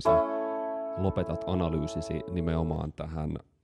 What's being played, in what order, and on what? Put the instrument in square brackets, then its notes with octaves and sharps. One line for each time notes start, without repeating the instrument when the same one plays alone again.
[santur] A3 C#4 E4 A4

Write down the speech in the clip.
sä lopetat analyysisi nimenomaan tähän